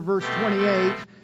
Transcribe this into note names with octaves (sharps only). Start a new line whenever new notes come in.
B2 A3 C4 G4
B2 A3 C4 A4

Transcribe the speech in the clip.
verse 28,